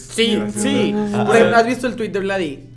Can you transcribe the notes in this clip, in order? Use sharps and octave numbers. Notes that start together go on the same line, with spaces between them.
G#3
G#3
A3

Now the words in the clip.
Sí, graciosas. sí. Ah, Por ejemplo. ¿Has visto el tweet de Vladi?